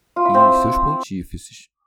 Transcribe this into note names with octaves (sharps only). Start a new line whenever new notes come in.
F4
E4
C4